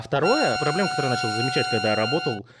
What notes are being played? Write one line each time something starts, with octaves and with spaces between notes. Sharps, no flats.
F#5 F6